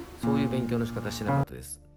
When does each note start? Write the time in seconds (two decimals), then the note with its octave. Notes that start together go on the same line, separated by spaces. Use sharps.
0.23 A#2
1.28 C#3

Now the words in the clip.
そういう勉強の仕方してなかったです。